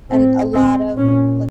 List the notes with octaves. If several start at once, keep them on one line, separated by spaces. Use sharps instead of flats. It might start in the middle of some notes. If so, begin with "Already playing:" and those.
A2 C4
C4
A#2 C#4